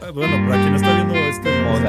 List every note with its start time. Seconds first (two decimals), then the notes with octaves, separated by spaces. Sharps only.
0.22 G2 G3 A#3 F4
0.52 G4
0.82 G4
1.14 F4
1.45 F2 C3 A#3 C5